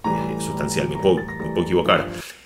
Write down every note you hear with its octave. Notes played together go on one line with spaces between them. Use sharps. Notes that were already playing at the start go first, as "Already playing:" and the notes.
A2 E3 G3 A#5
A2 E3 G3
A2 E3 G3 A#5
A6
A#6
A2 E3 G3 A#6
G2 F3